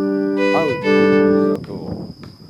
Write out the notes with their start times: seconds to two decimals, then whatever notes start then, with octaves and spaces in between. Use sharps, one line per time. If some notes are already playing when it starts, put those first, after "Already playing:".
Already playing: G3 D4 G4
0.38 B4
0.83 G3 D4 G4 A4